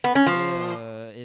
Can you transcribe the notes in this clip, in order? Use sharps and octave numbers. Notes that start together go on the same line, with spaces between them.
B3
C#4
F3